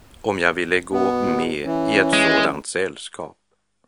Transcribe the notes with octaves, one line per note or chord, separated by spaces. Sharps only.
B2 B3
E3 C#4
G#3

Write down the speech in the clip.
om jag ville gå med i ett sådant sällskap.